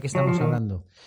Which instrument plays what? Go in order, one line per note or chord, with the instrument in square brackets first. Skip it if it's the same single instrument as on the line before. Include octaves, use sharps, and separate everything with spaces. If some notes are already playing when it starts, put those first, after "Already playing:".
[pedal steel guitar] F#3
F3
D#3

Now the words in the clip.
qué estamos hablando?